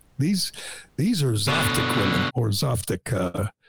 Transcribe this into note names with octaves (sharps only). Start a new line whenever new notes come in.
B2 D3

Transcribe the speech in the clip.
These, these are Zaftig women or Zaftig uh,